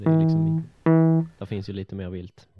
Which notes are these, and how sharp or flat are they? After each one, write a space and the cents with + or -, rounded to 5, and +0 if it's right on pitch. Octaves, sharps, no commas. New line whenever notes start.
E3 -40
E3 -25